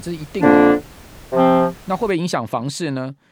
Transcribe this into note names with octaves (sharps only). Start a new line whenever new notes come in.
F2 D3 F3 A#3 D4
C3 F3 C4